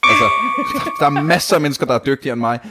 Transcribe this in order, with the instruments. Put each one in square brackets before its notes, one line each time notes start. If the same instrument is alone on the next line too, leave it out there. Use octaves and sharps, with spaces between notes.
[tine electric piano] C#6 D6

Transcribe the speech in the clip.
Altså, der, der er masser af mennesker, der er dygtigere end mig.